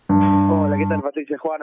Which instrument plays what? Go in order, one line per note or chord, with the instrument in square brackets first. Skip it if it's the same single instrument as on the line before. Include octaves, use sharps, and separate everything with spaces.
[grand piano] G2